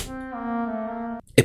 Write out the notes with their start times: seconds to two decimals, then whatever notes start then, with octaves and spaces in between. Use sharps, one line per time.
0.04 C4
0.35 A#3
0.67 A3
0.88 A#3